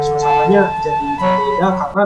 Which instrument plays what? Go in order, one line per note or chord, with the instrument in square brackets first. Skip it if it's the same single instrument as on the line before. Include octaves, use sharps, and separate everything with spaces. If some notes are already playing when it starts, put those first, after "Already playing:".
Already playing: [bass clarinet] D3
[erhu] A5
A5
[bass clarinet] F#3 [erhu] B5
[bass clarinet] F#3